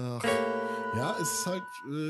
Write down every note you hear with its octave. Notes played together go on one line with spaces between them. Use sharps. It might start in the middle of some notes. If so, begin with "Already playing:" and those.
A2 A#3 G4 C#5 A#5 B5 F#6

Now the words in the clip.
Ach, Ja, es ist halt äh,